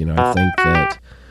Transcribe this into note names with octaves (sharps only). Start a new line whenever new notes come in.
B2
G5
F#4
G4